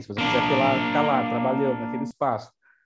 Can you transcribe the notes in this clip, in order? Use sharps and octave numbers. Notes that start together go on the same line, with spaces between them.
A#3 D4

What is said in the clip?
Se você quiser ficar lá, ficar lá trabalhando naquele espaço